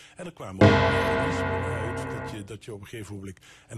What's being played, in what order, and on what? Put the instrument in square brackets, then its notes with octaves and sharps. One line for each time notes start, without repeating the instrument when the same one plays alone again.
[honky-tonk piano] F#1 C2 [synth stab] G#2